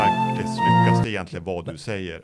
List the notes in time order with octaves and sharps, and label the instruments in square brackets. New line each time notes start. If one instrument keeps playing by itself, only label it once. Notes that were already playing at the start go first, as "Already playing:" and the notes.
Already playing: [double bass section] C3 F3 A3 [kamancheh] A5
[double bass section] A#2 F3 A#3 [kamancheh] A#5